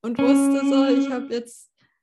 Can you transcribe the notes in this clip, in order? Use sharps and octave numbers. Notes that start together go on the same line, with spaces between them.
C#4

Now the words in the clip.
und wusste so, ich habe jetzt,